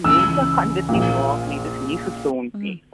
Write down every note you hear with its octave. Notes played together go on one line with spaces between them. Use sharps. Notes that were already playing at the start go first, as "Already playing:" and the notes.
C#2 C#3 E3 E6
A#1 A#2